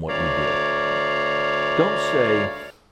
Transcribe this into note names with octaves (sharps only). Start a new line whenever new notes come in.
D2 C#5 D5 F5 A#5